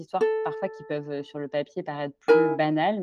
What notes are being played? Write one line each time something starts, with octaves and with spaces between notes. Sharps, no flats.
A4
D#4 E4 A#4 G#5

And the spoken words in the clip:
histoires parfois qui peuvent, sur le papier, paraître plus banales,